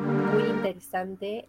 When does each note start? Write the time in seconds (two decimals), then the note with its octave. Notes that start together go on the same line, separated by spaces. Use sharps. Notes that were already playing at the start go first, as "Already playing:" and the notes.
Already playing: D3 G3 A#3
0.11 A#4